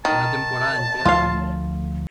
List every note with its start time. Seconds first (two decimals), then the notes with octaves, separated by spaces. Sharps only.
0.05 D#3 A5
1.05 D2 F3 A3 F4 F5